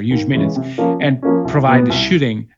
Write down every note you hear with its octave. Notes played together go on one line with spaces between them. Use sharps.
D#2
C#3 E3 G#3 C#4
C3
F3 A#3 C#4
C3
F3 A#3 C#4
C2
B2 F#3 B3
C2